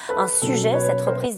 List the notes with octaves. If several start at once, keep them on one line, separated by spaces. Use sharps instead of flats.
A4 B4
B2 F#3 A#3 C#4 A4
B4 C#5
A#4 C5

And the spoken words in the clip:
un sujet, cette reprise